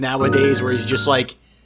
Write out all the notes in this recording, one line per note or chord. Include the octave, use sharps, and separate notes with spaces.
G#2 F#3 A#3 D4 D#6
F#6
G#6
G#6
F#6
F6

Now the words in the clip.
nowadays, where he's just like